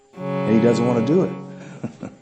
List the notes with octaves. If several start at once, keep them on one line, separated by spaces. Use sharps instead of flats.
C#3 F#3